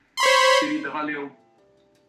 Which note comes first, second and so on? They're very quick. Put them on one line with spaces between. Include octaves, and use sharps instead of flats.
C6 B5 C#5 C5